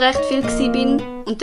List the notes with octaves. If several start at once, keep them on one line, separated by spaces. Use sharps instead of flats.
D#4 C#5
F2 A#3 D#5
B3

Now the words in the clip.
recht viel bin und